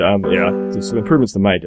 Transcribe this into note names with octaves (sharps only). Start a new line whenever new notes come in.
G3 B3